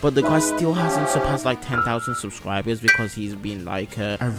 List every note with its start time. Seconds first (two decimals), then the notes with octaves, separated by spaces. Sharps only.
0.22 G#3 D#4 B4 E5
0.76 F3 C#4 G4
1.44 B3
1.73 E6 F6
2.88 G6 B6 D7